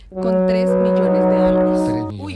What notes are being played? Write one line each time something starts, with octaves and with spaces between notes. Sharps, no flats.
F#3
B4
D#4